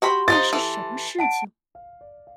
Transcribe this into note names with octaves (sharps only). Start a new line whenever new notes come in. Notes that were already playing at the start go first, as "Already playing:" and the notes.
F#4 G4 G5 B5 C6
D#4 F4 C5 A6
E3 A4
F#5 A5 D7